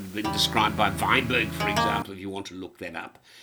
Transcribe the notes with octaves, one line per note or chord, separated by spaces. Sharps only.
E2 C#3 E3 G3
G#3
A#3